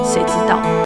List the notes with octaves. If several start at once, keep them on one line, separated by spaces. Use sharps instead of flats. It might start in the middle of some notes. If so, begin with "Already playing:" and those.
Already playing: E3 A3 B3
E4
E3